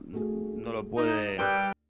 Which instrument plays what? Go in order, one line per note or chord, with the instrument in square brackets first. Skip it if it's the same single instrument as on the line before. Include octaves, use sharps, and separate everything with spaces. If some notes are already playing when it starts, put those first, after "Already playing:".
[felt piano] A3 F#4 G#4
[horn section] D#4
[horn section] G3 G5 [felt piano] B4 E6 F#6